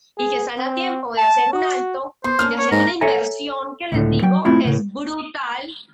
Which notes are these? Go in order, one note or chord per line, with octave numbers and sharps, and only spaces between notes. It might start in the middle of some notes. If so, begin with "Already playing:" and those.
G#4
C4
A5
F#4
B3 C5 C6
A#3 C#4 D4 F6
C#5
G#2 A#5
A4 C#5 E5 G#5 A#5
C#2 A2 D3
F#3 G5
A3 C4 E4 F4
A2 C#3